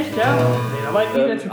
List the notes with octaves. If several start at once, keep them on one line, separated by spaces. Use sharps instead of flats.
G3
B2 E3
B2
A2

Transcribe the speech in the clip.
Echt, ja? Nee, da war ich nie der Ähm, Typ.